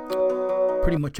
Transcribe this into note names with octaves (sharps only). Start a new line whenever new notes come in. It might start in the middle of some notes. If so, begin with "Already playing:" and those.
Already playing: B3 D#4 D#5
F#3
B3
F#3
D#4